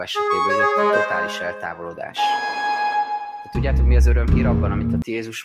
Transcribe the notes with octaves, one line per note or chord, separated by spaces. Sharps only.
G#4
C#6
C#5
G#4
G#3
C5
G#5
C2
E2 A#2